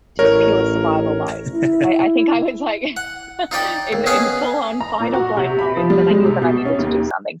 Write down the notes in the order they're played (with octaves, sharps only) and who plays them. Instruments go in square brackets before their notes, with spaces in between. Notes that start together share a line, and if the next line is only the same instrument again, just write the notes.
[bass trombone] A1 [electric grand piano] A#4 [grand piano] C#5
[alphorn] E4
[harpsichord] F#5
D#4 F4 D5 G5
D#2
B3 C#4 G#4 D#5 F5
[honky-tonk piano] A#5
A#2
F#4
C3
B5
F3
G3
G#3
C3
B2
C#4
D#2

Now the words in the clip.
just pure survival mode. I, I, think I was like in, in full on fight or flight mode that I knew that I needed to do something.